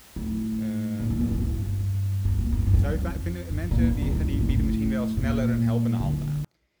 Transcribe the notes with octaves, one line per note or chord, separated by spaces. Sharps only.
A2
A#2
A#2
A#2
A2
G2
G2
A#2
G2
G2
F2
F2
G2
A#2
A#2
C3
A2
G2
A2
A#2
A2
A#2
D3